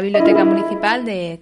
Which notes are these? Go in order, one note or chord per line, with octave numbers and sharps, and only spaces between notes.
D#5
E4
F4
G#4
E4